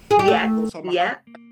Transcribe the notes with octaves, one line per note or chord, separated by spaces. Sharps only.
G#4
G4
A3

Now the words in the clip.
Yeah. So yeah.